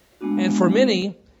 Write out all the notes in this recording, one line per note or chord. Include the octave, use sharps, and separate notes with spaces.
G#3 A3 B3 D4 F#4